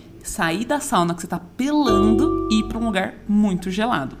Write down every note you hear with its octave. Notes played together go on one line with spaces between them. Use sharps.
G1 E4 F#4 D6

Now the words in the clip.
sair da sauna que você tá pelando e ir pra um lugar muito gelado.